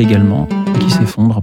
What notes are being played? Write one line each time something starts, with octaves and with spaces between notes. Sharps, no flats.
A3
G3
G3
F#3
E3